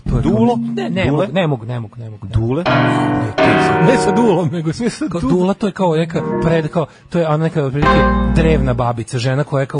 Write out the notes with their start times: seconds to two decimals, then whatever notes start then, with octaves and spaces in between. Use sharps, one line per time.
0.06 C#3 A#3
2.65 G2 B2 D3 E3 F#3
3.38 F#2 A#2 D#3 F#3 G3
5.79 E3
6.15 D#2 D#3 G3
6.31 C3 D#4 F4 D#5
7.82 A#1 A#2 G3 C4 C5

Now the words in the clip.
To je kao- Dulo? Ne, ne, Dule? mogu, ne mogu, ne mogu, ne mogu. ne Dule? ne mogu. Juh, Ne, ti, kako? Ne sa dulom, nego sa kao dula, to je kao neka pred, kao, to je ona neka otprilike drevna babica, žena koja je kao...